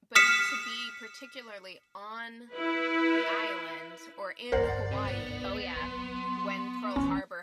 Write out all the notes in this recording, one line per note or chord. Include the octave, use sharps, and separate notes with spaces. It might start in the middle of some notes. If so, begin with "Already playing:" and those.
D#6 F6 B6 C#7 E7
E4 B4
D2 G2 A#4 C5 D5 F#5
C3
G#1 C#2 B3
F#3 C6
C#3 E3 C#4